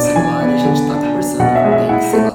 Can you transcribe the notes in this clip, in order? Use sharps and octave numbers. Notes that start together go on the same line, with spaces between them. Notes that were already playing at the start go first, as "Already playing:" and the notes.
Already playing: B2 D4 D5
E3 G#5
B3
D3
D4
F#3
B2 F#5
E5
G#3
E5
E4 F#5
A3